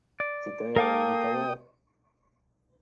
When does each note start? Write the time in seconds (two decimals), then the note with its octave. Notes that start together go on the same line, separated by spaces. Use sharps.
0.20 D5
0.76 A#3 A4 A#4 F5 G5 D6 D#6